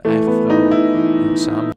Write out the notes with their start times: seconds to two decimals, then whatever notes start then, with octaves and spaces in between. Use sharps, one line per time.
0.05 E3 A3
0.27 B3
0.50 E3 D#4
0.71 E4
0.94 E3